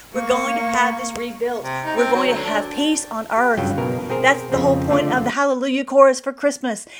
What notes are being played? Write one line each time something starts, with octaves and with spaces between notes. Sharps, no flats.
A#3 C#6
C3
D#4
C4
F#3
D2
D4
G4
G2 C#3 F#3 F4 G5
B2 A#4
C4 G#4 A#4 C5
F2 C#3 C4
D3 A3 F4 D5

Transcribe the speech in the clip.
We're going to have this rebuilt. We're going to have peace on earth. That's the whole point of the Hallelujah chorus for Christmas.